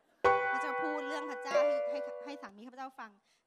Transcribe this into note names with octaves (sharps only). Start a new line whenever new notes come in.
B4 G5 C#6
D5 F5